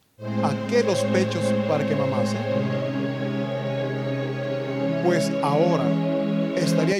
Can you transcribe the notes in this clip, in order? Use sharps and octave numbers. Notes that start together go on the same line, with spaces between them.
A2 G#3 C4 C5
C#5
C5
C5
C3 D#3 G#3 C#4 C#5
E3 G#3 C#4
C#5
C5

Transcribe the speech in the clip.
a qué los pechos para que mamase? Pues ahora estaría